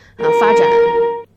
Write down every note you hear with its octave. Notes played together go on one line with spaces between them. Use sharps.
A#4